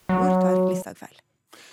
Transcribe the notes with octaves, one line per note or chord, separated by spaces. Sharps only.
F#3